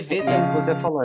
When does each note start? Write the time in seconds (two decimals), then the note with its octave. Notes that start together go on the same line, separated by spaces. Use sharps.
0.19 D#5
0.27 C#3 F3 F5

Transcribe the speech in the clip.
vê E é também. isso que você falou,